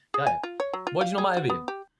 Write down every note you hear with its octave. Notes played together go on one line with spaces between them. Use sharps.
G#4
G#5
F4
C#5
F#3
F4
F5
G#4
F#4
B3
G4